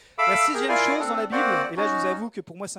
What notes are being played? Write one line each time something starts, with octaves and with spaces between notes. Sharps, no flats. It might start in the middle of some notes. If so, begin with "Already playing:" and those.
A4 E5 F5 B5 D6 E6
G4 G#4 A#4
E4 F4 A#4 D5 F5 G#5
C4 D4 A4
A#3 C4 F#4 C5 D5 F#5
C#4 D#4 F#4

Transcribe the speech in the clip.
La sixième chose dans la Bible, et là je vous avoue que pour moi c'est